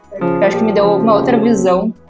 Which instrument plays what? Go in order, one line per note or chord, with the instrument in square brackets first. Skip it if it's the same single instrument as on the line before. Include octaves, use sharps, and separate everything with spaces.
[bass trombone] C#3 [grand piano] F3
[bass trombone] A#2 [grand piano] G4
[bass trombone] C#3 [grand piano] F3
[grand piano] G4
C4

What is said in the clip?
Eu acho que me deu uma outra visão,